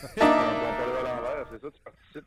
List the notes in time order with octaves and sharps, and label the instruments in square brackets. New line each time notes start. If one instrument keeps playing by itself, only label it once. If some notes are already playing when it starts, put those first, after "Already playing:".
[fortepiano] A#3 D4 D#4 A#4 E5 A5